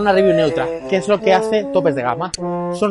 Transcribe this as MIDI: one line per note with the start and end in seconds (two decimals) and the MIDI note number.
0.14 0.44 75
0.46 0.74 52
0.79 1.07 48
1.19 1.51 57
1.59 1.96 61
2.00 2.23 52
2.38 2.73 53